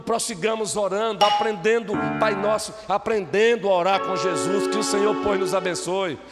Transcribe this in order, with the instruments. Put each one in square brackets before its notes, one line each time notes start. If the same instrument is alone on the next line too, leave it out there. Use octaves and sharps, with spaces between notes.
[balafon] G#5
[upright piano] D2
[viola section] C#4 [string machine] F#4 [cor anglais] A4 [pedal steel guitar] C#5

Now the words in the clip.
prossigamos orando, aprendendo, Pai Nosso, aprendendo a orar com Jesus, que o Senhor, pois, nos abençoe,